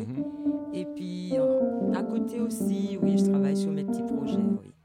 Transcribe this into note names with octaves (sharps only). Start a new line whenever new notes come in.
D4
D4
C4
A#3
G3
A3
A3
A3
G3
G3
A#3
A3
A3
G3